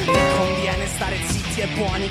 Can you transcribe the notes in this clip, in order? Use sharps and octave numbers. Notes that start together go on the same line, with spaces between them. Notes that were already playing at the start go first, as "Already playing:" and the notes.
C5
C#3 G3 C#5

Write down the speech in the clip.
Vi conviene stare zitti e buoni.